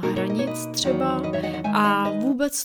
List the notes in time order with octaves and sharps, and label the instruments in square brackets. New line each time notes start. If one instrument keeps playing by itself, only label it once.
[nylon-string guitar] B2 A#3 D#4 F#4 A#4
A#4 C#5
D#5
C#5
B4 D#5
E2 D#3 F#3
B4 D#5
C#5 E5
D#5 F#5
D#5 F#5
D#3 G#3 D#4 E5 G#5
D#5 F#5
B4 D#5